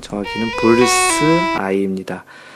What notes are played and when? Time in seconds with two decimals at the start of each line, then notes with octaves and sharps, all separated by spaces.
0.25 A#4
0.53 B4
0.81 F#4
1.10 E4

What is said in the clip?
정확히는 Bull's Eye입니다.